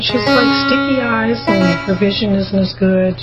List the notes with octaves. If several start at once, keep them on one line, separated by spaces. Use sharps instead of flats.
G#3
C#4
E4
C#4